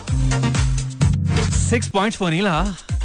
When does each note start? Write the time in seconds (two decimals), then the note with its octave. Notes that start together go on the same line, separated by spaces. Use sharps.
0.12 C3
1.00 F#2 C#3 E3 G3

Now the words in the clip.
Six points for Nila.